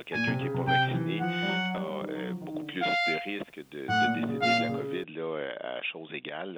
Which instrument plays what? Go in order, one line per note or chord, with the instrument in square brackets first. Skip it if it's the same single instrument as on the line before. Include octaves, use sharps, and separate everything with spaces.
[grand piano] A#2 [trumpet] G#5
[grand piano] C3
C#3
C3
[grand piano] C3 [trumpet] G5
[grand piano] E3
[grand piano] F3 [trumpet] F#5
[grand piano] G3
F#3
G3
G3
D#3
F#3
F3
D#3
D3
[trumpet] F5
[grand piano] A2 [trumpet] F#5
[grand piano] A#2
A#2
C#3
[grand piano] A#2 [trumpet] F5
[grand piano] C#3